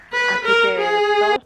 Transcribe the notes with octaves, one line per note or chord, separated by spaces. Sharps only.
B4
A#4
G#4